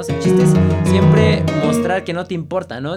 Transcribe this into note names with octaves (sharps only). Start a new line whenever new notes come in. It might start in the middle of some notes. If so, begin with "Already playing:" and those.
Already playing: A#4
C#3
F#3
D#3
F#2
F#2
F#3 B4
D#3
F#2
F#2
D#4 C#5
A#3